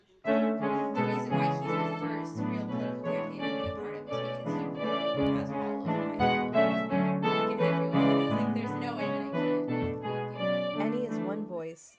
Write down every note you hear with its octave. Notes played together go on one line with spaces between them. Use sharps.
D3 A3 C#4 E5
D3 G#3 C#4
B2 G#3 B3 A4
C#3 E3 G#3 C#4 G#4
E3 G#3 D4 A4
E3 A3 D4
A2 F#3 B3 D4
B2 A3 C#4 B4
E3 G#3 B3 D4 C#5
D3 A3 C#4 D5
D3 G#3 B3
B2 A3 C#4 D5
C#3 E3 G#3 B3 D4
E3 A3 C#4 D5
C#3 G#3 C#4
C#3 G#3 C#4
A2 E3 G#3 D4
B2 G#3 B3 F#5
D3 F#3 A3 C#4 E5
D3 F#3 A3 C#4
E3 G#3 B3 A4
E3 A3 C#4 B4
C#3 E3 G#3 D5
A2 G#3 B3
D3 F#3 B3
C#3 G#3 C#4 C#5
E3 B3 D4 B4
B2 A3 D4 A4
B2 G#3 B3 G#4
B2 F#3 C#4 D5
D3 A3 D4
E3 A3 D4